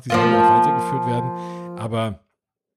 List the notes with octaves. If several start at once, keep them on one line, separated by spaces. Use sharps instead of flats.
F3 A#3 F4